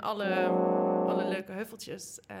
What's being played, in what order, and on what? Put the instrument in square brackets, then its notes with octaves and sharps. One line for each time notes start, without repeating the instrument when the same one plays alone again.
[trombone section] F#3 G#3 A#3 C4 D4